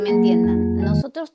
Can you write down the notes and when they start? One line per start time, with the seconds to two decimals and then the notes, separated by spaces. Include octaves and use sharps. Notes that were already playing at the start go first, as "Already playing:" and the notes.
Already playing: G#4
0.08 F#3 A#3
0.44 F2
0.80 D#3 G#3